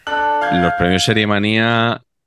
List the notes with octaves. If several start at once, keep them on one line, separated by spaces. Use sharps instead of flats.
D4 A4 F#6 F#7
F5 F6 G6 G#6